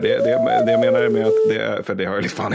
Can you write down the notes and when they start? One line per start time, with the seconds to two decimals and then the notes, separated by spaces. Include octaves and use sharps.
0.02 A4
0.10 C5
0.18 C#5
0.25 D#5
0.33 E5
0.50 F#5
0.59 D#5
0.66 E5
0.83 C5
0.99 A4
1.11 G#4
1.24 A4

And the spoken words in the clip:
Det, det, det jag menar med att det är, för det har jag liksom fan